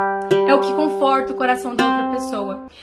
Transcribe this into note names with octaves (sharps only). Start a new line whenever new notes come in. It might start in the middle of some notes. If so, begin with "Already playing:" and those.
Already playing: G3 G4
G3 G4
C4 C5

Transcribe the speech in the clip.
É o que conforta o coração da outra pessoa.